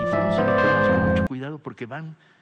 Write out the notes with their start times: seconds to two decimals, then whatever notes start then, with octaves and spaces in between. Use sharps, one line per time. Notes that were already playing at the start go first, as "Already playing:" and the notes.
Already playing: F3 D5
0.12 G#2 E5
0.38 B3 C5
0.48 D5
0.58 C5
0.63 G#2
0.89 F2